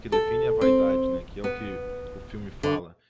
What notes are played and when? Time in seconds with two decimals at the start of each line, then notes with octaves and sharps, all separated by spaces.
0.12 A4
0.61 C4
1.44 B3
2.63 D3